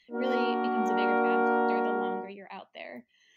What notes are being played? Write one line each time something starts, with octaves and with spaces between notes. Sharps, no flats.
A#3 D4 F#4 A#4